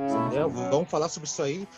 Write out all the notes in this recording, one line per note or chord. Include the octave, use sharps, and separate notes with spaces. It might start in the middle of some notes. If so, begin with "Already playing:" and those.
Already playing: C#3
A3 E4
D#4
F#2
F#3
C#4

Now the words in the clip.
é, vamos falar sobre isso aí.